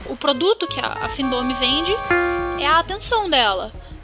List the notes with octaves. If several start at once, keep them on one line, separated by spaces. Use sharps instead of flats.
C5
C#5
A4 A#5
C#5 G5 D6
F4